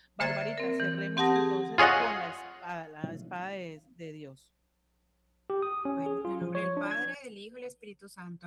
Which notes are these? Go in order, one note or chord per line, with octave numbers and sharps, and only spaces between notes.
D3 A#3 C5 E5 G#6 A6
C4 A#4
E3
C4 G4 F#5 A5 D#6 A#6
G#4
F4 G#4 C#5 D#5 F#5
G4
D#6
C#4
G#4
F4
F3
C#5
D4
G#6